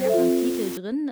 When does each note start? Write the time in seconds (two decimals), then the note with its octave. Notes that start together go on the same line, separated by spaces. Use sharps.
0.01 C5
0.05 A4
0.09 E5
0.14 F4
0.18 C4